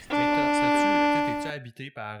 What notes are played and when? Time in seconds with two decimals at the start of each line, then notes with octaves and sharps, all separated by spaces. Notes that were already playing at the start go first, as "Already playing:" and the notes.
0.11 D4